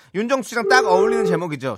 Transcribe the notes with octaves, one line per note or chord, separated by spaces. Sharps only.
G4 A4